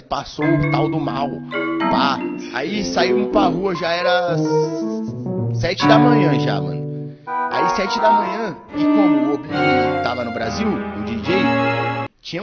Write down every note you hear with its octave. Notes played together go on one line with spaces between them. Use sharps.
D3 D4 B4 E5
E4
B3
E4 G#4 D5 C6
F#3 G3 B3 C4 E5 A#5
D4 F4
F2
B2
F1
C6
C5
D#3
A#4
E4
A3
B2
F#3
A#2
B2 D3 B4 C#5
B3 E4 B4 G5
B3 F#4 A#4 C#5 G5 G#5
F5 C#6
B3 E4 A#4
B3 D#4 G4 A4 A#5 F6
A3 E4 F4
D4 D#4
F#2 D3 C4 F#4 F#5 F6
F5
E2 G3 G#3
A#2 A#3 C#4 G#4 E6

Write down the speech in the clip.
passou o tal do mal. Pá. Aí saímos pra rua, já era sete da manhã já, mano. Aí sete da manhã, e como o Oblig tava no Brasil, o DJ, tinha